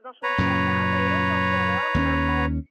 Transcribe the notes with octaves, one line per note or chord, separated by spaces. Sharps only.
B4 C#5 A#5
F#2 A#2 C#3
D#2 A#3 C#4